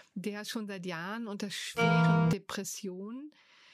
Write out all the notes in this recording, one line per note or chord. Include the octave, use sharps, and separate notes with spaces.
E3 A#3